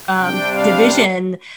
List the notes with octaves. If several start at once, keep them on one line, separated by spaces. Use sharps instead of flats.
C3 G3 D4 G5
F5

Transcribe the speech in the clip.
um, division